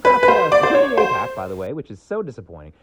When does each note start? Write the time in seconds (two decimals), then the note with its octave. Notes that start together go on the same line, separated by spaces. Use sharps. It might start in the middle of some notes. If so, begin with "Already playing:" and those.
0.05 B4
0.23 B4
0.28 C5
0.52 D5
0.63 C5
0.75 C#5
0.98 C5